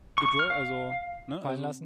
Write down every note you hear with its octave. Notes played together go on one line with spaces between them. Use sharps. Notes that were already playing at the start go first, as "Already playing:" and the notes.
C#6
C#6
F6
F5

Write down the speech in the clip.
gedraw, also ne, Fallen also lassen.